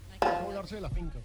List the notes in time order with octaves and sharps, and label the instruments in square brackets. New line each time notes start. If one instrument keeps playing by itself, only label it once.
[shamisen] F3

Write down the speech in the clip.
hay que volarse de la finca.